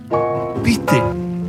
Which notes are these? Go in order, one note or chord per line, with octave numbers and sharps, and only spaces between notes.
F4 A#4 D#5 F#5 G#5 C#6
C#2
C5 D5 G#5 B5 D#6 F6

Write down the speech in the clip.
¿Viste?